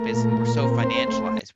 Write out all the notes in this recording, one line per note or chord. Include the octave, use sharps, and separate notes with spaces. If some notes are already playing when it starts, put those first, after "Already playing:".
Already playing: A3 A#4
A#2
A#2
C4
C4 C5
A3